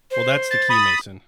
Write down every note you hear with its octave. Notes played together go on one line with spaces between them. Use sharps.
C5
A6
B5 D#6